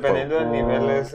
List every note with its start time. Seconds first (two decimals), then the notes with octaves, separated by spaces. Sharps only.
0.38 A#2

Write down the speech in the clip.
fuego. Dependiendo del nivel es